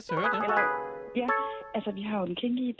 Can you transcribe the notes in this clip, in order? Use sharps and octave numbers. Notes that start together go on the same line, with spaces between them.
B4
C#5
G#4 B4
A4
G#4
F#4 A4
D#2 C#3 F#3 G#4 B4
A4 C#5